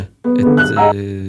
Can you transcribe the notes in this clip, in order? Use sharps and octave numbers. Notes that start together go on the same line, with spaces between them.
B3
D3 B3
F#6
D#5 F#5 G#5 A#5 E6